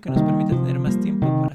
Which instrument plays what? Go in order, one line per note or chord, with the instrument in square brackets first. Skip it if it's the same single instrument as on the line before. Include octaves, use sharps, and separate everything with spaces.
[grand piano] C3
[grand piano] D#3 [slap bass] G3 A#3
[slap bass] C3 [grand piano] F3
[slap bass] G3 A#3
[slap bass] C3 [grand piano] D#3